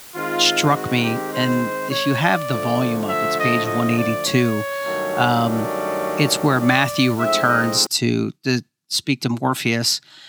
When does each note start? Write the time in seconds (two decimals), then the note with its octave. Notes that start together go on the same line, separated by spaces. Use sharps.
0.16 D#3 G#3 C4 F4
0.74 F#4
1.03 G4
1.33 C5
1.91 C#5
2.20 D5
2.50 D3 F3 A3
3.08 E5
3.38 D#5
3.67 D#5
3.97 D5
4.26 C#5
4.84 G2 D#3 F#3 A3 C#4
5.43 D5
6.60 D5
7.18 G#2 F3 A3 C4 E5
7.47 D#5